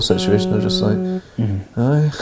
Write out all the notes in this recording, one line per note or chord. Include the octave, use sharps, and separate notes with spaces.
F#3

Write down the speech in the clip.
situation. They're just like, aye.